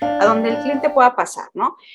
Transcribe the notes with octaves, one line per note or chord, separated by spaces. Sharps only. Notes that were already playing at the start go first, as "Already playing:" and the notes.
D4 F5
G3
D4
G4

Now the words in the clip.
a donde el cliente pueda pasar, ¿no?